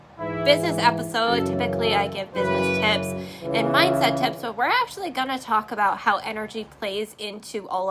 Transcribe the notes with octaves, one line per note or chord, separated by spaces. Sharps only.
G#2 E3 E4
F#2 C#3 E3 A4
A4
F#2 C#3 E3 B4
C#2 C#3 E3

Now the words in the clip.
business episode. Typically, I give business tips and mindset tips, but we're actually going to talk about how energy plays into all